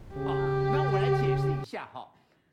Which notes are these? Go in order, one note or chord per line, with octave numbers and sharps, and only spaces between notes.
C#3 G4